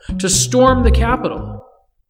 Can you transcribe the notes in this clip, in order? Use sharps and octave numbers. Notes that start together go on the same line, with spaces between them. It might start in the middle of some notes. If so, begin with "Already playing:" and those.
F#3
B2
F#1
C2
D#4
G#1